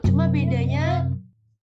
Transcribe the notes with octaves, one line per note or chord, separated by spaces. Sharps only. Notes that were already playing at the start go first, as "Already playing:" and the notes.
F#2 C3